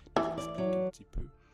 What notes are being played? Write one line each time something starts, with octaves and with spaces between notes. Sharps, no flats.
E3 E4
D5
F#3